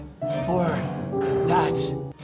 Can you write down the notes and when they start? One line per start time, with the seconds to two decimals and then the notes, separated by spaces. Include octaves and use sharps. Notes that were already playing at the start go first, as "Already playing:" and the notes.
0.21 D3 E5
0.37 F#1
0.53 F#2
0.67 F#1
0.83 D3
0.98 F#1
1.12 C#3 G4
1.28 E1
1.44 E2
1.59 E3
1.74 C#3